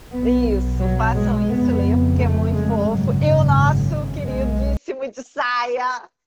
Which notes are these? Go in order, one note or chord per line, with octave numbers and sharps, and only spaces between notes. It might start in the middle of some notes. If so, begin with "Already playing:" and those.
B1 B2 B3
F#3
G#3
F1 F2 C#3 B3
A3
G#3
G#1 F#2 C#3 F#3
B1 B2 G#3